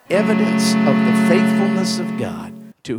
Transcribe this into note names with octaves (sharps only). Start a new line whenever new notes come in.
C#3 F#3 A3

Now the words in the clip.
evidence of the faithfulness of God to